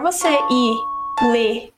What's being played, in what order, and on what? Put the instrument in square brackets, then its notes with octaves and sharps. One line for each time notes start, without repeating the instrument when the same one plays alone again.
[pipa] D4 F4 [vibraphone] C#6
[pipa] A5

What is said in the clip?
você ir ler